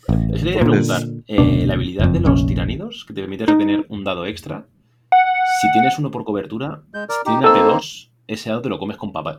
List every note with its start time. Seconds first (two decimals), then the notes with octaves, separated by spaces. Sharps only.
0.09 A1
0.61 A#2 D3
1.38 F1 D2 B2 D4
1.99 F#1 F2
2.25 F1 A#1 C#4
3.48 D#4
5.12 F#5
6.94 G#3 G6
7.09 A#4 D5
7.26 D#4 G4
7.44 A#3 C4 D#4 A4 E6